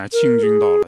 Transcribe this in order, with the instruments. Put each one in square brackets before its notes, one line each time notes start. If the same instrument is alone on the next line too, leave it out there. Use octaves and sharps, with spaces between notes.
[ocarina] A#4
G#4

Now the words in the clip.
啊，清军到了。